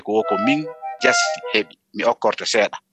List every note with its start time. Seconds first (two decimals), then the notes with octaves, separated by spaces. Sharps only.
0.22 B4 E5
0.42 D#5 G5
0.62 B4
0.82 D#5 G5
1.02 B4 F5
1.22 D#5 G5
1.42 B4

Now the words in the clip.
ko wo ko min jasi heɓi mi okkorte seeɗa.